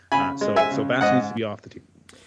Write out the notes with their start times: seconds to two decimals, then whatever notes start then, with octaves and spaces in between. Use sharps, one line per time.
0.12 C#3 G#5 B5
0.41 G#3
0.56 E5 G#5
0.71 C#3
1.01 G#2 D#5 F#5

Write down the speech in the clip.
Uh, so so Bass needs to be off the team.